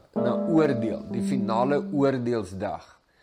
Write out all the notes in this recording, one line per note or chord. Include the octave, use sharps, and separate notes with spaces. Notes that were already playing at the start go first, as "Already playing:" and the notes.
G#3 A#3 D5 E5
G3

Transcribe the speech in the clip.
na oordeel, die finale oordeelsdag,